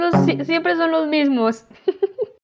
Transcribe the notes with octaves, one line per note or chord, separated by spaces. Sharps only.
C#3 F#3